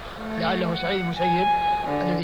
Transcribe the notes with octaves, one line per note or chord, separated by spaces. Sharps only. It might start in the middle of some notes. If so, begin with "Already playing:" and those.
A3
F#5
G#5
D3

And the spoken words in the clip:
لعله سعيد المسيب الذي